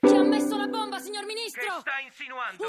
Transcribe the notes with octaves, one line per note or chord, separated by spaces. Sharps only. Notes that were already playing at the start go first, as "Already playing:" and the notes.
C4 D4 G4 B4